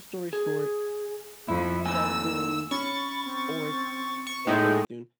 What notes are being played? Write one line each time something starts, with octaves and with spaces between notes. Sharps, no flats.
G#4
F2 E4
D#2 A2 G#5 E6
C#4 B5 C#6 A6
C4
C#6
A2 G#3 A3 D#4